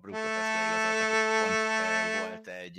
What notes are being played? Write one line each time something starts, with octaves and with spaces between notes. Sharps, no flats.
A3 A4